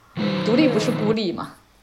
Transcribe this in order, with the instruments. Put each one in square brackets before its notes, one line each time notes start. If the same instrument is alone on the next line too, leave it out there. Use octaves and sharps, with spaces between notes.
[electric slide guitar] D#3 F3 D#4 B4 C5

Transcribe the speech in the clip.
嗯，独立不是孤立嘛？